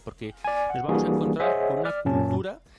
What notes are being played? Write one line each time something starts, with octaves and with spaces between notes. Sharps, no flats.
D5 G#5
F#5
E3 G3 A#3 D4 F#4 G#4
G#4 C5 C#5 D#5 E5 F#5
D5 F6
F#2 A#2 C#4 A5